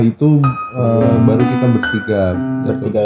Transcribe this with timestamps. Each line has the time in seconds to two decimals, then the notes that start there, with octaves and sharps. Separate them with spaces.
0.44 D#6
1.01 C3
1.40 B3
1.83 F#6
2.34 C3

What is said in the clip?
itu eh, baru kita bertiga. Gitu. bertiga